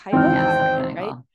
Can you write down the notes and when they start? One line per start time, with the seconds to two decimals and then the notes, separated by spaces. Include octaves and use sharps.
0.13 G#1 E2 C4 G5 F6